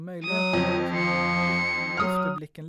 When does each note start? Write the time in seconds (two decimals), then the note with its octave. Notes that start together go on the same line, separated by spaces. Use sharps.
0.24 F#3 D#6
0.53 F2
0.92 F3 C6 C#7
1.97 F#3 D#6 F6